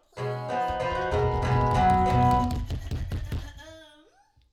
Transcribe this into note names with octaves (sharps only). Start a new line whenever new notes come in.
B2 G#3 C#4
F3 B3 D#4
F3 B3 D#4 F4
F#4
B2 G#3 B3 A#4
B2 G#3 B3
B2 F#3 B3
B2 F#3 B3